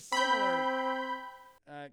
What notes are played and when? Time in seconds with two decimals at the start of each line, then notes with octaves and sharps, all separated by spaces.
0.12 C4 B5 G6